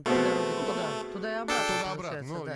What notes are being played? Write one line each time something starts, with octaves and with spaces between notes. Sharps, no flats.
B2 A3 B3 C4 F#4 G#4
D4 A4 G5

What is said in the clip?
По дороге ну, куда? Да. Туда и обратно. Туда обратно, ну, да.